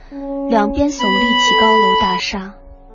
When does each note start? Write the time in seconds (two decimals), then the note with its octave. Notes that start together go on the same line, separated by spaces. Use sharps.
0.12 C#4
0.99 B3 B5
1.47 A4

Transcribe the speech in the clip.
两边耸立起高楼大厦。